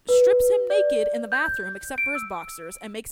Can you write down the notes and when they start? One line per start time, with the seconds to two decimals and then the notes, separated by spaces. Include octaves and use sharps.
0.09 B4
0.70 D5
1.32 G6
1.98 D7
2.15 E6